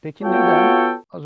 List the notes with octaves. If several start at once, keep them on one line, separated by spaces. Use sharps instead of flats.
B3 F4 F#4 A4 C#5 G5